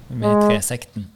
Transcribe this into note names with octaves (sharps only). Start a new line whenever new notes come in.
G#3